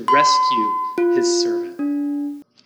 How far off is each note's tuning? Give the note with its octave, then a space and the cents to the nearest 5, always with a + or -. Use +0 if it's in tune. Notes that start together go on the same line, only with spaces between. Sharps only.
C6 -45
F4 -5
D4 -30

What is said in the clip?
rescue his servant.